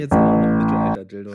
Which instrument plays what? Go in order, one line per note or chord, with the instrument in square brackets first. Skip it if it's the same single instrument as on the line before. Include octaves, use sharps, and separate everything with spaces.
[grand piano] A1